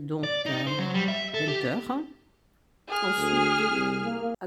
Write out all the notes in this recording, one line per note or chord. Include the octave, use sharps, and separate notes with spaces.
D5
D#4
C5
F#3
G3
E5
A4
G4
G#4 F6
D2
C2
A#3